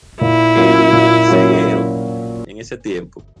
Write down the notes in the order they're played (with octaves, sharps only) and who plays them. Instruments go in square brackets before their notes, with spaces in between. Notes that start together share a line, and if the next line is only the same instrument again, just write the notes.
[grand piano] A#2 [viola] E4
[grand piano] F#3 A#3 C#4 F4
A#2
F#3 A#3 C#4 F4